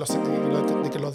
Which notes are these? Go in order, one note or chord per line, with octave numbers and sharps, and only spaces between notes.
G3 A#3 C4 D#4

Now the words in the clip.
los, que lo, de que los